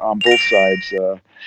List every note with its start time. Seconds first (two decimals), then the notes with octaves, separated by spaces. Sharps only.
0.21 F7
0.26 A#6
0.31 D7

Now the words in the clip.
on both sides, uh,